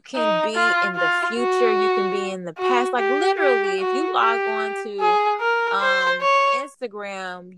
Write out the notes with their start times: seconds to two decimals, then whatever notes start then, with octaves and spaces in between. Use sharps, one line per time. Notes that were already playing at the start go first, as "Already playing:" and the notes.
0.16 D#4
0.55 F4
0.96 F4
1.36 F#4
2.58 F#4
2.98 G4
3.38 G4
3.79 F#4
4.19 G4
5.00 G#4
5.40 A#4
5.81 C5
6.21 C#5